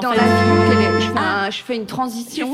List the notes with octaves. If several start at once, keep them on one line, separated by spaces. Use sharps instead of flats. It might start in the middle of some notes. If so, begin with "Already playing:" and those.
G2 A3 F4 A4